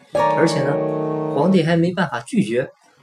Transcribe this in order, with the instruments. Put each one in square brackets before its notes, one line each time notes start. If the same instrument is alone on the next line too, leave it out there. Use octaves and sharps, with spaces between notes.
[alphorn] D#3 [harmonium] F#3 A3 [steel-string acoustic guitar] A#4 C#5 G#5 [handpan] D5